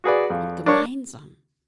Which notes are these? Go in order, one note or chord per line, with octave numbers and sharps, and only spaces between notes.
F#4 G#4 B4 D5
F2
D4 A#4 C#5 C#6